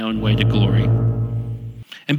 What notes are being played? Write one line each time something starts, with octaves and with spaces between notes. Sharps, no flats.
A1 A#2